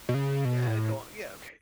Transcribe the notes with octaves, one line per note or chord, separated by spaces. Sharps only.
B2
C#3
B2
A2